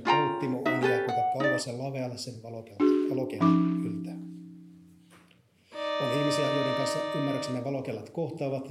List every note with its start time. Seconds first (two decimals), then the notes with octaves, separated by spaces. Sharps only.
0.05 C#4 F4 G5 A#5
0.65 D#4 F#4 E5
0.81 C#4 G4 A4 B4
1.09 F#5
1.40 D#4 D5
2.80 D4 F#4 G#4
3.40 F3 C#4 D#4 D6
5.75 D#4 D5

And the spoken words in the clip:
polttimo on ja kuinka kauas ja lavealle sen valokeila yltää. On ihmisiä, joiden kanssa ymmärryksemme valokelat kohtaavat